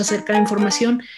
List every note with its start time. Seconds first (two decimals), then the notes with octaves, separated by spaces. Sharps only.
0.08 D#4
0.33 A#4 G#5 A#5
0.57 A#3 D#4 A#4 G5
0.70 B3 D4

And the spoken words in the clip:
acercar información.